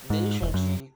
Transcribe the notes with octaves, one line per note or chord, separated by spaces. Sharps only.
G#2
E1
F#2